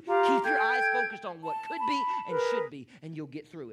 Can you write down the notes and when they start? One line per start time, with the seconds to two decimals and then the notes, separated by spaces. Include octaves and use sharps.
0.07 F4 G4 F5 A#5
0.43 A4 G5 G6 G#6
1.42 A5
1.78 A5 B5
2.29 G#4 A#4 B4